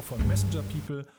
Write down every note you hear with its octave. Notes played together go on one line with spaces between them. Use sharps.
G2 G#3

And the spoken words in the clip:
von Messenger People.